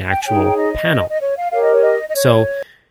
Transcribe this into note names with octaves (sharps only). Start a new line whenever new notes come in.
G5
G#5
D#4 G#4 C#5 G5
D#5
D#5
C#5
F5
G4 A#4 C#5 F5
D#5
C#5
D#5
D#5
C#5